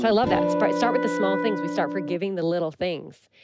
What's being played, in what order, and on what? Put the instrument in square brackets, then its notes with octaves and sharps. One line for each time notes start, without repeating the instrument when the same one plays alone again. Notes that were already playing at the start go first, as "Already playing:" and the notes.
[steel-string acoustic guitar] F3 D4 [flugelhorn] B4